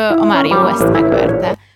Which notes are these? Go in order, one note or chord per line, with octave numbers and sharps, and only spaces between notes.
E4
C#4
G3
A#3
A1
E4
A#1
C#5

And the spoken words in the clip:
a Mario ezt megverte.